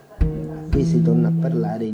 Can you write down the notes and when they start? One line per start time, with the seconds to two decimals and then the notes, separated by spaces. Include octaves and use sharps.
0.21 D#3
0.73 E3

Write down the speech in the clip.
Qui si torna a parlare